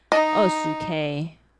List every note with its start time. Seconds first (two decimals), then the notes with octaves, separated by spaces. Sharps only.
0.12 D#4 D#5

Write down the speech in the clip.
二十 K，